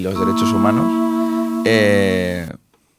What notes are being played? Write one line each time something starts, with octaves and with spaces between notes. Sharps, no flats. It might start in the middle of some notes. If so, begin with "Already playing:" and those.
A#3 E4 C#6 E6